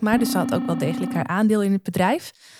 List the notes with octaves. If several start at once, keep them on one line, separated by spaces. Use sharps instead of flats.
B3 C#4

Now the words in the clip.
maar. Dus ze had ook wel degelijk haar aandeel in het bedrijf.